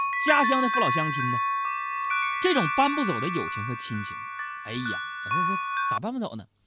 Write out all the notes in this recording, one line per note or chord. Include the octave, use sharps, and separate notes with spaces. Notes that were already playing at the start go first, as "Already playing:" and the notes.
Already playing: C#6
B6
G6
A6
C#6 G6
G6
D6
F#6 D7
C#7
B6
A6
D6 G6
F#6
D6
F#6
D6 A6
F#6
C#6
G6